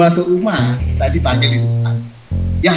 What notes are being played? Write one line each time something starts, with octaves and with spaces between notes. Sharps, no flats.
B2
D#1
A#2
F1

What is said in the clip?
masuk rumah, saya dipanggil di depan. Ya,